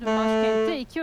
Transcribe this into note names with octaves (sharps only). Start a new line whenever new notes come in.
A3